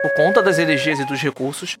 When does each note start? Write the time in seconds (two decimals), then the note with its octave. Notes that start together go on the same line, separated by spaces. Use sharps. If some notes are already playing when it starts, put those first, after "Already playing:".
Already playing: C#5
0.91 A#5
0.99 G#5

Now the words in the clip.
por conta das energias e dos recursos.